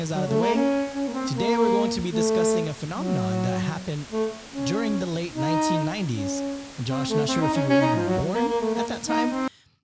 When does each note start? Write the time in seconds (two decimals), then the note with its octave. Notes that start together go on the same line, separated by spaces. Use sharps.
0.15 F#3
0.28 A3
0.41 A#3
0.55 C#4
0.93 C#4
1.08 A#3
1.14 C4
1.33 A#3
2.12 A3
2.91 F#3
4.12 A3
4.50 C#4
5.30 D#4
6.10 C#4
6.89 C4
7.08 A3
7.28 C4
7.41 D#4
7.54 C#4
7.69 C#4
7.82 D#4
7.95 F3
8.08 F#3
8.34 A#3
8.48 A#3
8.61 A3
8.74 A#3
9.08 D#4
9.27 C4